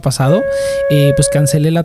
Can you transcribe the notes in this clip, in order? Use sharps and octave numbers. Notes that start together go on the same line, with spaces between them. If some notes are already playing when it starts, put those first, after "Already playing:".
C#5